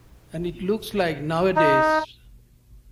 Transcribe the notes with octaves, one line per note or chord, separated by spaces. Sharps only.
D#4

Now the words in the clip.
And it looks like nowadays